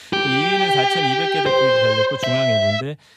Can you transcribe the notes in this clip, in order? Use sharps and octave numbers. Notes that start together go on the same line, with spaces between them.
G4
C5
E5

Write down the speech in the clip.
2위는 4,200개 댓글이 달렸고 중앙일보인데